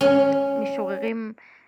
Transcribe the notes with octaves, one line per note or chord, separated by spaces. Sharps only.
C#4